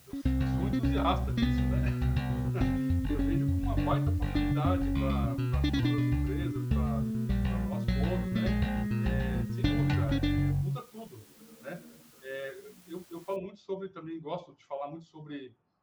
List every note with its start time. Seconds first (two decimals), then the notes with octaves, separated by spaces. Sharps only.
0.13 C#4
0.25 C2 C4
0.40 C2
0.54 B2
0.69 B2 C4
0.83 C2 C#4
0.98 C2
1.13 B2
1.28 B2
1.37 A#3
1.42 C2 B3
1.57 C2
1.72 B2
1.86 B2
2.01 C2
2.16 C2
2.30 B2
2.45 B2
2.60 F#1 C4
2.74 C#3
2.89 F2
3.03 F#1
3.10 D4
3.19 F#1 C#4
3.34 C#3
3.48 F2
3.62 F#1
3.77 F#1 D4
3.92 C#3
4.06 F2
4.21 F#1
4.35 F#1 D4
4.50 C#3
4.65 F2 C#4
4.80 F#1
4.95 C#2
5.09 C#2
5.24 B2
5.38 B2
5.53 C#2
5.64 C#2 D4
5.73 C#4
5.82 B2 D4
5.98 B2
6.11 C#2
6.26 C#2
6.41 B2
6.56 B2
6.71 C#2 A3
6.86 C#2
7.00 B2
7.14 B2
7.29 A#1 G3
7.44 A#1
7.58 A#2
7.73 A#2
7.87 A#1 F#3
8.03 A#1
8.17 A#2
8.32 A#2 A3
8.46 A#1 G#3
8.61 A#1
8.76 A#2
8.91 A#2
9.05 A#1
9.20 A#1
9.34 A#2
9.49 A#2
9.64 F#1 D4
9.78 C#3
9.93 F#2
10.08 F#1 C#4
10.23 F#1 D4
10.37 C#3